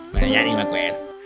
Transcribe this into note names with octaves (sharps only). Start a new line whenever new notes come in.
C4
C#4
D4